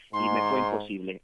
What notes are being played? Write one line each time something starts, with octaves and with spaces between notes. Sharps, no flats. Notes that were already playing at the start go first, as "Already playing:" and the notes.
G#2 C6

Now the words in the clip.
y me fue imposible.